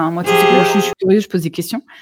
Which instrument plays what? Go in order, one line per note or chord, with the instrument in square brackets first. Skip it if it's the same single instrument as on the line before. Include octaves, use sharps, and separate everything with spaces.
[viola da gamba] F3 G4 G#4